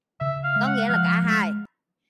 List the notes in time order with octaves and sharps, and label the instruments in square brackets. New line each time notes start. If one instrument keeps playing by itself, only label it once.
[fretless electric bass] C#3 [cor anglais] E5
[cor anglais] F5
[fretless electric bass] G#3
[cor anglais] F#5
[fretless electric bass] F3 [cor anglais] F5
[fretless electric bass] G#3